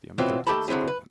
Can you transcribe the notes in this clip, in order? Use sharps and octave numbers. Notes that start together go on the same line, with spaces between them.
B2 E3 F#3 C4 F4
D#2 A3 G4 A4 A5 B5
D3 F#3 C4 E4 G#4
B4